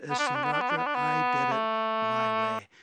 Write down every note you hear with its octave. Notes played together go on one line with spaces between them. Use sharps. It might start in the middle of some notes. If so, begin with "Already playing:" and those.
B3
D4
B3
D4
B3
D4
B3
D4
B3
D4
B3
A3